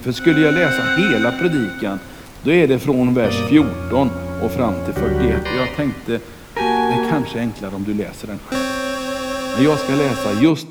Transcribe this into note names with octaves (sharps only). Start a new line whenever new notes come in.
C4 F#5
G2 B2 A#3 D5 D#6
F2 C#4
D2 D3 F#3 G3 F#4 G4
B4 D5 A#5 C6
A#3 F#4 G4 A#4 G#5 A5 G#6
C4 C#5